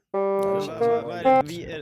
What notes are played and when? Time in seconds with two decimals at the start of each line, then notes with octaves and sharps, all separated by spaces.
0.14 G3
0.81 A#3
1.25 C4